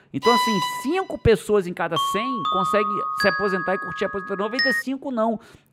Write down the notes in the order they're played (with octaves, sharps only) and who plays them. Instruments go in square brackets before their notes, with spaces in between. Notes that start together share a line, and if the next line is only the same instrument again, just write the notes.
[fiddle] B5
[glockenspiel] C#6
D#6
G#6
A#6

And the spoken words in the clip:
Então, assim, cinco pessoas em cada 100 conseguem se aposentar e curtir a aposentadoria. 95 não.